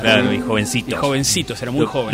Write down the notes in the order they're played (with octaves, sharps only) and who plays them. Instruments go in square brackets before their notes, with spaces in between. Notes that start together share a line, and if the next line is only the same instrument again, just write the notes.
[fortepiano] G#3 B3 C4 G4 A4